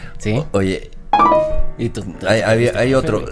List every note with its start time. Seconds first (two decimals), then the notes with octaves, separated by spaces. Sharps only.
1.13 G#5
1.19 D6
1.25 B5
1.32 D#5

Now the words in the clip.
Sí. O- oye, Y tú, hay, hay- hay otro.